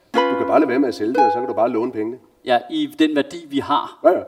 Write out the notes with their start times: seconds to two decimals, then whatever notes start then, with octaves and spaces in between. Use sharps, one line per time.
0.14 C#4 F4 B4 B5
1.14 B4 G#5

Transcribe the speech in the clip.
du kan bare lade være med at sælge det, og så kan du bare låne pengene. Ja, i den værdi, vi har Ja, ja.